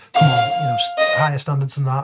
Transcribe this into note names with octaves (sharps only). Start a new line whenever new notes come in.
F5
D#5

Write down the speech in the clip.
come on, you know, higher standards than that.